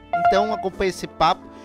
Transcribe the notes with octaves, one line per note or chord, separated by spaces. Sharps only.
F5
F5
F5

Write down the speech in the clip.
Então acompanhe esse papo